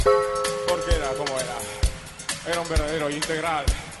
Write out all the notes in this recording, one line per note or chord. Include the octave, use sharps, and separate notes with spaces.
G#4 C5 C#6 E6